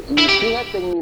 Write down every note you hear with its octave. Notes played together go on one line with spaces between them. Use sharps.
E4
G4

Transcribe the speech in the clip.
y fíjate en mi